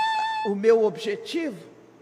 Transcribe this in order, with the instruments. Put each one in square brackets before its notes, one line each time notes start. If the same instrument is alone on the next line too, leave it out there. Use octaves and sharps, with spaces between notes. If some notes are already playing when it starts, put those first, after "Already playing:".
Already playing: [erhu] A5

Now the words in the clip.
o meu objetivo